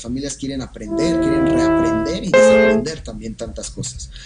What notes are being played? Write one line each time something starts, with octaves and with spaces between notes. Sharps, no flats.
D#2 E4
A3 G#4 C5